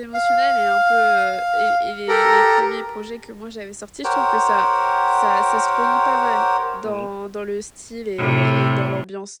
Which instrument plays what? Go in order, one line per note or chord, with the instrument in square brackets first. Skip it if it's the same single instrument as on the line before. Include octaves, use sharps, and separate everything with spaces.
[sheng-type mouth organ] F5
G4 A4 A#4 A#5
[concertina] G4 A#4 C5 C#5 F#5 G5
[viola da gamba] A2 C3